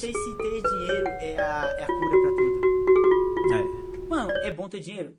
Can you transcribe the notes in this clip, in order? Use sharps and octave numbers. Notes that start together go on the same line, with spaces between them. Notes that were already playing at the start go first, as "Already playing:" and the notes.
G#4
A4
B4
C#5
F#5
D5
C#5
F4
F4
F#4
F#4
F#4
F#4
G#4
F#4
F4
F4
F#4
F4
D5
C#5